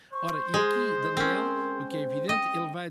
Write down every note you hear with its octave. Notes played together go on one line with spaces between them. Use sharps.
C5 C#6
G#3 G#4
C4 C#4 A#4
C5
D#5 G5 D#6